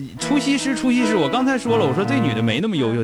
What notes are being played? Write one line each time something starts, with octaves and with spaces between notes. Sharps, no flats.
E3 A#3
D#4
D#4 E4 B4
C#4
A2 D3
A#2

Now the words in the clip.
出西施，出西施。我刚才说了，我说这女的没那么优秀。